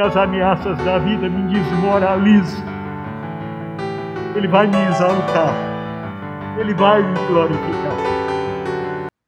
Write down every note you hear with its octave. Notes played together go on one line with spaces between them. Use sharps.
E2 A4 C#5
E2
E2
E2
E2 F#4 A4
E2
B2
E2
D3 G4
F#4
D3 G4
G2 F#4
G2
D3
G2
G2
D3
A2
E3
A2
E3
A2 G4
E3
A2 F#4
A2
E3 G4
E3 C#5 E5
E3 E5 G5
A2 D5 F#5
E3 B4 D5
A2
A2
A2
G2
D3
G2
G2
D3 A4 C#5
D3
D3 G4 B4
G2
F#2 A4
G4
F#2 F#4 A4
F#2 B4
A4
F#2 G4 B4
D3 G4
F#2
D3 F#4
D3